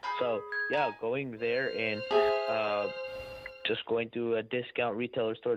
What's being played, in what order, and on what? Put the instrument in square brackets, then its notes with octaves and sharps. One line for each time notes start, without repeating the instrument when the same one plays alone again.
[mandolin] G#4 B5 G6
[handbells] G#6
[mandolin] D#4 G#5
[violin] C5 F6
[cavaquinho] G#4 E5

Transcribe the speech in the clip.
So yeah, going there and uh, just going to a discount retailer store.